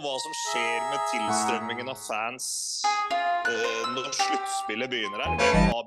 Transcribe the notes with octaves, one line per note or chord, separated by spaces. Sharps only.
A#5
G#4 E5
A2 F#5 C#6
G#4
F4
F#6
C5
E6
G4
C6
E2 G#5
A3 C#4 B4 C#5 F5 B5 D6
G1 E3 G3 D#5 A5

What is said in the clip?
hva som skjer med tilstrømmingen av fans når sluttspillet begynner her. Hvem har